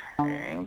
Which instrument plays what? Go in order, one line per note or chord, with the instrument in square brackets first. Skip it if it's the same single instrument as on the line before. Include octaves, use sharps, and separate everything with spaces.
[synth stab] D3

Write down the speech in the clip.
¿eh?